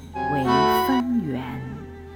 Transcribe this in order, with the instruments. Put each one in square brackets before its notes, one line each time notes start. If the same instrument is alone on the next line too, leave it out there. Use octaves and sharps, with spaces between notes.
[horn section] C3 F#3 G#5
[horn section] A3 [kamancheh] F#4 B5